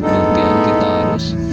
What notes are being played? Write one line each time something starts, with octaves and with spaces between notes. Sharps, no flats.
G#3 B3 D#4 A4